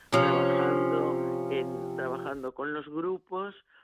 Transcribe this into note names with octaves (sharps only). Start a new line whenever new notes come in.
C3 F3 C#4